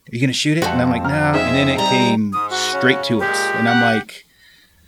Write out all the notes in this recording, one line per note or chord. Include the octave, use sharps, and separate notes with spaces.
F2 F#4 C5 A5
A#5 F6
C4 D#4 G#4 E5
G3 A#5
G#2 D#6
F#4
C#3 C#4
A#2 G#3 G4
F#5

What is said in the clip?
Are you going to shoot it? And I'm like, no. And then it came straight to us. And I'm like,